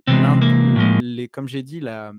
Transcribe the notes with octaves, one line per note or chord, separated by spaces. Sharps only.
C3 E3 G#3 C4
A#3
A2 F3 G#3